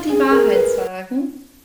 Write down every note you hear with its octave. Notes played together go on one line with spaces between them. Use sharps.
G#4
G#4
A#4
B4